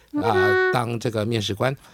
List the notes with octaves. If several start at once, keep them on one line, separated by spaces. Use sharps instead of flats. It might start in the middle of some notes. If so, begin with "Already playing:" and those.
D4
A#4
F#4